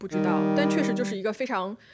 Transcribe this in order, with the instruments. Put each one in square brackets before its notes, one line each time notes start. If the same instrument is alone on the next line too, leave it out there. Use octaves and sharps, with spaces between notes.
[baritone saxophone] D#3 [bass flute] G3